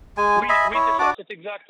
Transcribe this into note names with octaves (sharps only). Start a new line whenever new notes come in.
G#3 G#5
D#5 E5 G#5 B5
E4 C#5
D4 F#4 D5 D6